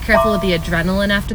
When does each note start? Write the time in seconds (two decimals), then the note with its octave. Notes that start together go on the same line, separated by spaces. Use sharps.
0.13 E5 A#5 C6 D6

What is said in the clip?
careful with the adrenaline after